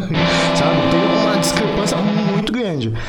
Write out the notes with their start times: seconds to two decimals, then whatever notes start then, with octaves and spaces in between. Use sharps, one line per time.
0.14 E3 F3 C4 D5